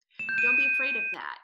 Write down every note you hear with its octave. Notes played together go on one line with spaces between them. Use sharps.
E7
G6
D#7